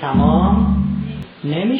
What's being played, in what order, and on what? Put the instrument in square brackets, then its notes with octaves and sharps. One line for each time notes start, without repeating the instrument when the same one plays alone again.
[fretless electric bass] D2 F#3 G3 A#3